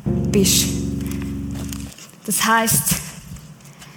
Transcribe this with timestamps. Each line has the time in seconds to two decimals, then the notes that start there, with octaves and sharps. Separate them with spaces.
0.06 C#2 F#2 A#2 F3